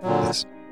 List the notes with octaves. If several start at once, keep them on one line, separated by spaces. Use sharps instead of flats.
A#2 D3 F#3